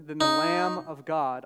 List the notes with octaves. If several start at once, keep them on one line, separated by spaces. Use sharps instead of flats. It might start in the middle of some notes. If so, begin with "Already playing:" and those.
D#4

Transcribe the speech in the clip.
than the Lamb of God